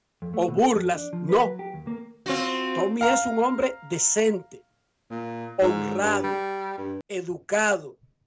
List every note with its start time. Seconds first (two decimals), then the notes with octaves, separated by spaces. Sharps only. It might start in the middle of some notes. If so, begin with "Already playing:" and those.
0.22 F2
0.34 A3
0.48 B2
0.62 A4
0.75 F2
0.94 D4
1.13 F3
1.29 B4
1.45 F#3
1.59 G4
1.74 D#2
1.87 A#3
2.26 C4 F4 F#4
3.01 F5 A#5
5.11 A#2
5.61 G#2
6.02 G2
6.23 G3
6.78 G2